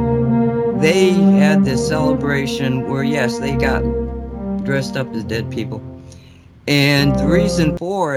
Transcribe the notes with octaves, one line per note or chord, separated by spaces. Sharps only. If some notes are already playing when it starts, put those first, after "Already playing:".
Already playing: D2 C3 A#3
A#3
G3
D2 C3 A#3
C4
A#3
C2 C3
G3
A#3
F2 C3
C2 C3 G3
F3